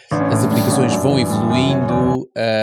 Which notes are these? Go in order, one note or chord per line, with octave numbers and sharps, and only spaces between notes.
A1 D4
C#4
A2 D4
G3 D4
A1 C#4
C#4
F#2 D4
E3
G3
F#2
F#1 C#5
E2 D5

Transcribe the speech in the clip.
as aplicações vão evoluindo,